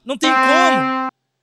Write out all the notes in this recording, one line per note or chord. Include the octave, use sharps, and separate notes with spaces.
C4